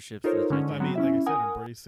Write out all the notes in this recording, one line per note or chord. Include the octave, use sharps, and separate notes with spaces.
D#4 F4 A4 A#4 C5 C#5
D3 G#3 C#4
F#3 B3 C4 F#4
C#4 E4 E5
A#4 F#5 G#5 D#6